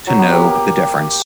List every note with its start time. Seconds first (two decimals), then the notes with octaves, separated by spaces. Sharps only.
0.07 F#3
0.19 B3
0.31 G4
0.43 A#3
0.55 G4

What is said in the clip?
to know the difference.